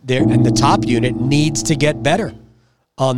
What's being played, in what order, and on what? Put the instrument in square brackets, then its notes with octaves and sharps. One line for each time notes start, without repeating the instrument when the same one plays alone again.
[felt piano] B1 A2